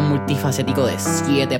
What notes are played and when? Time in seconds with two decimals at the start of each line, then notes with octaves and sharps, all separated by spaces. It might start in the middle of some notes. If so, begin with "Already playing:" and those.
Already playing: G2
0.27 G2
0.67 G2
1.05 E3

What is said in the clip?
un multifacético de siete